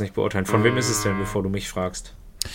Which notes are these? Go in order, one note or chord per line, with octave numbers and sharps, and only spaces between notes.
G#2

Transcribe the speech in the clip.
nicht beurteilen. Von wem ist es denn, bevor du mich fragst?